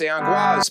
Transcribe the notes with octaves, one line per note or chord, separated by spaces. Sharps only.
D3 G3 B3